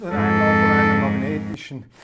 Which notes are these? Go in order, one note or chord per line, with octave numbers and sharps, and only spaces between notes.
F2 G#2 A4